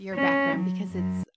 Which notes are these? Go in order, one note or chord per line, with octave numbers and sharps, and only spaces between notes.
C#4
F#3
F#2